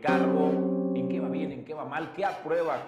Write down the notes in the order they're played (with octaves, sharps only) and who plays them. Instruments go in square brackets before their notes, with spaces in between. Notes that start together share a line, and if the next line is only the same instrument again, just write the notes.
[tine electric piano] F#3 C4 C#4 G4 C5 C#5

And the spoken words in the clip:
cargo, en qué va bien, en qué va mal, qué aprueba,